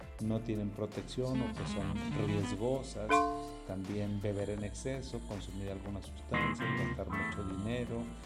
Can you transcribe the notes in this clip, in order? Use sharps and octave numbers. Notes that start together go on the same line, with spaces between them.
A3
D#2
G#3
D#2
A#3
D3
E3
B3
D4 A4 F5 C6 C#6
D#3 E3 G#3 A#3 C4
C#2 C3 F3 G#3 A#3
E2 A3
F2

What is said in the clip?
no tienen protección o que son riesgosas, también beber en exceso, consumir algunas sustancias, gastar mucho dinero,